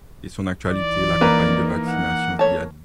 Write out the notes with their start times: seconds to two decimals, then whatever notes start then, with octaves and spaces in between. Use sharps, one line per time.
0.70 E3 D#4 D5
1.21 A#3 B4 A#5
1.88 F#5
2.39 A3 C#5 A5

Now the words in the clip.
et son actualité, la campagne de vaccination qui a